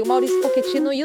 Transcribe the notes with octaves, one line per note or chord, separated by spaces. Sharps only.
F#4
F#4
C5
F#4
D#4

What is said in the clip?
o Maurício Pochettino e